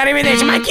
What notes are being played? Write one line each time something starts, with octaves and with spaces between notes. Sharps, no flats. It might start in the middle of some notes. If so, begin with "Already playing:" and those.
A#3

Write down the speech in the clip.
arrivederci? Ma chi